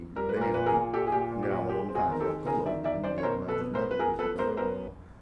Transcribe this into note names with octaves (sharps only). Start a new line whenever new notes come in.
G3 A#4
B4
A#2
A#4
A#2 B4
G#4 A#4
A#2
A#2 G4 A4
G#4
A#2 G4
A#2
G4
A#2 F#4
G#3 G4
C4
F#4 G#4
D#3 A#4
G4 A4
G#3
D#3 G#4 A#4
D#3 D5 E5
D#3 D5 E5
C4 C5 D5
C#5
B2 A#4 C5
B2
A4 B4
B3
A#4 C5
B3
B4
B3 G#4 A#4
B3 A4 B4
B3 A#4 C5
B3 A#4 C5